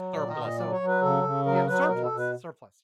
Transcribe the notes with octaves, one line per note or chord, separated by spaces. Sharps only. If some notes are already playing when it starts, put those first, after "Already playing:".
Already playing: F#3
A#2 D5
D#5
A#2
D#5
F#3 D5
C#5
F#3
B4
C#3 A4
C#3
F#3 A#4
F#3 B4
B2 A#4
A4
B2
B4